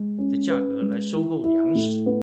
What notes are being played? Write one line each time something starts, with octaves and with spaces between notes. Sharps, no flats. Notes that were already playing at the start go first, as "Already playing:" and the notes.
Already playing: G#3
C#4
B4
G#3
E4
E4
A2
B3